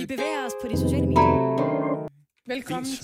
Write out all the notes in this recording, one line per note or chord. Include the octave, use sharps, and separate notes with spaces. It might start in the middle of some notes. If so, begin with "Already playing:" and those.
G#4 C5 D6
F2 C3 D#3 B3
F#3 A3 D5 A#5 B5
D#3 C#4 D4 F#4 C5